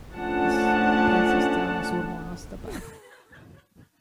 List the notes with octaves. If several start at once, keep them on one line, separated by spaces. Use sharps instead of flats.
F3 A3 C#4 D4 F#5 A5